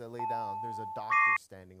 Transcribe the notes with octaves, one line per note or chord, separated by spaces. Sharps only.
A5
C#6 D6 A#6 C7 D#7